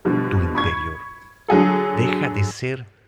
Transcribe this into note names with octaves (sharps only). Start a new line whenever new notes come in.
B2 D3 F3 G3
B5 C#6 G#6
D3 F#3 G#4 A4